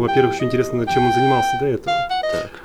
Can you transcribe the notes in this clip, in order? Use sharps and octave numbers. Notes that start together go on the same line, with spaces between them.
G5
D#5
G5
F5
F#5
D#5